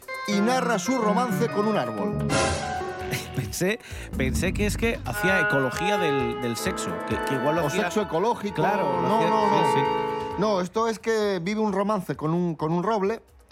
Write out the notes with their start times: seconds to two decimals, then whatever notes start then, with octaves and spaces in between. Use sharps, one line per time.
0.08 C5
0.32 F3
0.59 E6
0.86 C5
1.02 F#3
1.31 D3
1.48 D#5
2.00 G#3
2.13 D2
2.30 G5
2.48 G6
2.63 F#5
2.81 F#4
4.13 D2
4.35 G1
5.13 G#3
5.77 G#4
6.57 B2 D#3 A3 D4 E4 A4 C5
7.08 A5 F#6
8.45 C#3 E3 A3 A#5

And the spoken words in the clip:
y narra su romance con un árbol. Pensé, pensé que es que hacía ecología del, del sexo, que, que igual lo O hacía... sexo ecológico. Claro, no, hacía- no, no. sí, sí. No, esto es que vive un romance con un, con un roble,